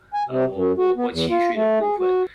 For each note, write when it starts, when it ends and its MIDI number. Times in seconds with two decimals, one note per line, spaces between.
0.14 0.23 80
0.29 0.45 48
0.55 0.72 42
0.78 0.90 66
0.96 1.06 59
1.12 1.26 40
1.31 1.51 65
1.55 1.79 57
1.81 1.95 68
1.99 2.22 66